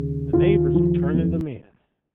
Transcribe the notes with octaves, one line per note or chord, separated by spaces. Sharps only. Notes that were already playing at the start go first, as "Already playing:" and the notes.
Already playing: D#2 C#3
D#2 F4
F3
F2